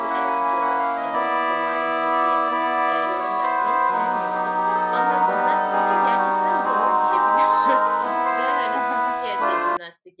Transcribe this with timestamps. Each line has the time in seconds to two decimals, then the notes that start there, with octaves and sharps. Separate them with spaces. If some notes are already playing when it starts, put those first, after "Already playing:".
Already playing: A#3 C#4 E4
0.10 F#5
0.27 G#5
0.44 G#5
0.62 F#5
0.79 F5
0.96 D#5
1.13 B3 E4 D5
2.51 B3 E4
3.08 D5
3.20 C#5
3.43 C5
3.59 B4
3.66 C5
3.89 F#3 B3 D#4 B4
4.12 G4
4.34 G4
4.58 G4
4.68 G#4
4.74 A4
4.92 A#4
5.09 B4
5.26 G3 B3 D#4 B4
5.49 A4
5.72 G#4
5.90 G#4
5.95 G4
6.19 F#4
6.41 G4
6.64 G#3 C4 D#4 F#4 G#4
6.87 F#4
7.10 G4
7.33 G#4
7.50 A4
7.67 A#4
7.85 B4
8.02 B3 E4
8.25 C5
8.47 B4
9.40 A3 D4 F4
9.52 C5